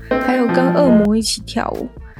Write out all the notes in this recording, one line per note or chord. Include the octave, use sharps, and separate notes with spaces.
C4
F3
G#3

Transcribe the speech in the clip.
还有跟恶魔一起跳舞。